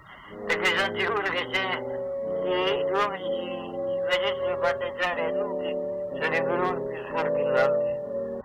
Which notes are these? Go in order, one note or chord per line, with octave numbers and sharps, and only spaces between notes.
G#2 F3 A#3
B2 G3 C4
C#5
F#2 D#3 F#3 A3
A2 F3 A3 C4 C#5
C#5
E2 B2 G3
A2 F#3 A3 C4 D5
D5
C3 E3 G#3 B3 C#5
C3 E3 A3 C4 D5
A#2 G3 A#3 C#4 C#5